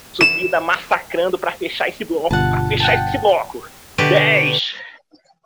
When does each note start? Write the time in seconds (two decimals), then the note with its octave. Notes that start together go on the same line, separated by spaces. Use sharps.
0.21 E7
2.31 G1 B2 G3 F4 F#5 A5
2.80 F#5 G5 A5
3.98 B2 D3 F#4 G4 B4